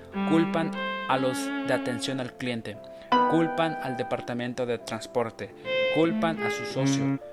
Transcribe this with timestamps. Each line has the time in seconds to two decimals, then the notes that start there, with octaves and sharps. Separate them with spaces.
0.13 G3
0.74 C5
1.14 C#4
3.12 D#3 B3 G5 B5
5.66 C5
6.07 A3
6.40 G#4
6.75 C#3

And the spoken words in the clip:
culpan a los de atención al cliente, culpan al departamento de transporte, culpan a su socio,